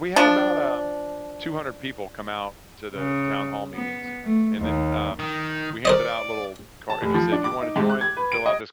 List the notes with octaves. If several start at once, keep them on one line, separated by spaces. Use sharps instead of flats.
F3 D4
C#3
B3
A3
D#2
D#3
A#4 C5 D5 D#5
A5
F1
F3
D4
D6
D#4
G#2
F#6
G#6
B4
D7
D#5